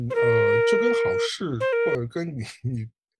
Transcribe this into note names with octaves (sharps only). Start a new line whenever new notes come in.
C5
A#4
C5
A#4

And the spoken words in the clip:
呃，这跟好事或者跟你你